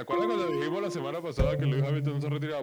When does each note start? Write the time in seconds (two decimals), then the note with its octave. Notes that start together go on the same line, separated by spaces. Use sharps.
0.11 F4 C6
1.39 D3 C5
1.59 C#3